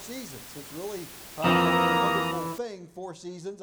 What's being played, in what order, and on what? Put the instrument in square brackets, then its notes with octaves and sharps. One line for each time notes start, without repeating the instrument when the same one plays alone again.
[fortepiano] F2 F3 C5 [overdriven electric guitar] E3 [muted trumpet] A#3 [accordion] A#5 D#6